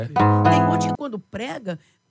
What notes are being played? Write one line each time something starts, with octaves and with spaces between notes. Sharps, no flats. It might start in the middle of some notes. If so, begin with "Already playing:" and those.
G#2 B3
E3 B3 G#4